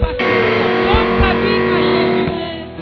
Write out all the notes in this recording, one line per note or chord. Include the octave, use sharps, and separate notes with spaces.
A#3 F#4